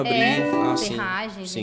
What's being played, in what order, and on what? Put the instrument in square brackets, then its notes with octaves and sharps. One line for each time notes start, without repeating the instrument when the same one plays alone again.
[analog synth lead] A3 [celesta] A#6 B6 E7
[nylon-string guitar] D4 [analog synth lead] B4
[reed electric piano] D4 E4 [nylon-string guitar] G4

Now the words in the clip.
abrir. É, ah, ferragens, sim.